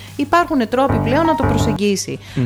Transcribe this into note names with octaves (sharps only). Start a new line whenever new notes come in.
B4
G1
A#5
G1
G1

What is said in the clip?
υπάρχουν τρόποι πλέον να το προσεγγίσει.